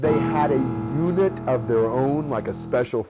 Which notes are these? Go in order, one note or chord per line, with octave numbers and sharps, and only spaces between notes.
E1 E3 A#3 G#4 B5 E6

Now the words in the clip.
they had a unit of their own, like a special